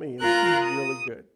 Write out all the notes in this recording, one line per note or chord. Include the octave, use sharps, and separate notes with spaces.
F4 A#4 A#5 F#6
D#6